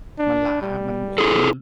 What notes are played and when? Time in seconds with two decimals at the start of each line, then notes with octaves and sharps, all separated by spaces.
0.19 D4
0.62 G3
1.18 E4 G#4 A4